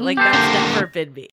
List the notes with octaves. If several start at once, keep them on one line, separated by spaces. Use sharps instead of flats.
G4 A4 C5
D3 A#3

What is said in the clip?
Like Mhm. that's never been me.